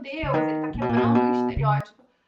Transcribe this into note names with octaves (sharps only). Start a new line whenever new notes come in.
C#3
D#3
A#2
B2
A#2
B2
A#2
B2
C#3